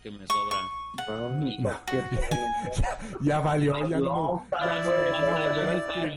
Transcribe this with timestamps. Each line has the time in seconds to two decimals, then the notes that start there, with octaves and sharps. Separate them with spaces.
0.30 C#6
0.51 C#6
0.98 F#5
1.87 F#4
2.31 G#5
4.61 E4 D5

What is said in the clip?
que me sobra. No, Y- no, qué pena. Ya valió, ya no, No, ya no Nomás volver a traigo mil escribir.